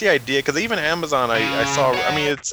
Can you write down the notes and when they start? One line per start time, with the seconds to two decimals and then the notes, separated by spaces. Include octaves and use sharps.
1.35 C#3
1.94 C#5 F#5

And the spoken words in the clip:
the idea because even Amazon, I I saw. I mean, it's